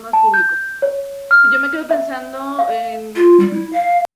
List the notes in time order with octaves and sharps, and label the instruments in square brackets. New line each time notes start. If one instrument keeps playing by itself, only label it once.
[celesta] A5
G6
C#5
F6
E5
F5
[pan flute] F4
G3
E4
F5